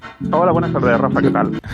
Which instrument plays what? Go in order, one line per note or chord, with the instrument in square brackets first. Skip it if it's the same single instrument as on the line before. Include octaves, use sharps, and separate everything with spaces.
[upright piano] C#3 F#3 A3
E2 B2 A3
F#2 C#3 G#3 B3
D#3 F#3 C#4 E4
D#3 A3 E4